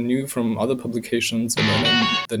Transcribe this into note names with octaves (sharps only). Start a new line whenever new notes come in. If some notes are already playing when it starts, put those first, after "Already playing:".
D#2
F#4
C#5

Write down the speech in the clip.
knew from other publications or that I, that